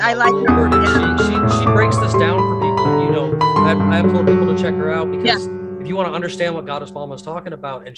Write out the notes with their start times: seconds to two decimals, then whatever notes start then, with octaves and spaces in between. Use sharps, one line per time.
0.24 G3 C#6
0.48 E2 D#6
0.71 G3 E6
0.87 F6
0.95 E2
1.03 F#6
1.19 G#3 F6
1.35 E6
1.43 A2
1.51 D#6
1.66 A2 D6
1.82 C6
1.91 A2
1.98 C#6
2.14 G3 C6
2.37 G3 B5
2.61 G3 A#5
2.77 B5
2.85 D3
2.92 A#5
3.09 D#3
3.32 D#3
3.41 B5
3.56 G2 C6
3.80 G2
4.04 F#3
4.27 F#3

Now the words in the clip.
my like Lord. her. And Yeah. she she she breaks this down for people. If you know, I, I implore people to check her out because if you want to understand what Goddess Mama is talking about, and